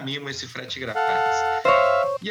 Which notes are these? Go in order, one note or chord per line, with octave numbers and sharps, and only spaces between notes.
A4 F5 F#5
C5 C#5 E5 F5